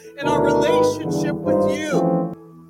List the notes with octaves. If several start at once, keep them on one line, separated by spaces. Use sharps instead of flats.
D2 B2 D#3 D4 E4 A#4
G#1 D#3 B4
E2 G2 D3
G#1 G2 D#4 F4 C5
E3 F3 A3 C4 C#4 F4